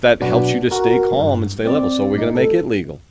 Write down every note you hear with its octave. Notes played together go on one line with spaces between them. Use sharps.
B2 F#3 D4 F#4 B4
F#4 A#4
G2
C4 D5
A2 D#4
A4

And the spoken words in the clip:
that helps you to stay calm and stay level, so we're going to make it legal.